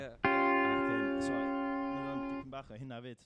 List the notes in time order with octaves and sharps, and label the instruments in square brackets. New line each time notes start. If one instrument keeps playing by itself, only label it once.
[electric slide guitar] C#4 G4 [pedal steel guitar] F4